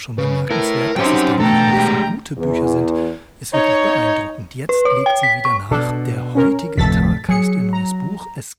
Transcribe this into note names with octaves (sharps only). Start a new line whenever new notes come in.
C#3 B4
E4 A4 A#4
F#2 C4 C#4 D#4 G4 G5
B2 E3 A3 D4 A4 G5 A#5
G#3 G4
E2
D#4 C#5
B4
C#5
G5
B6
C#6
B2 D4 A4
C#4 A#4
F1 D2 A2 A4 A6 B6
F#3 G#4 C#7
A#5